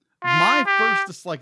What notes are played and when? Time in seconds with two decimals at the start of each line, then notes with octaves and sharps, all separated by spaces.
0.24 F4
0.66 G4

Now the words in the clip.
My first dislike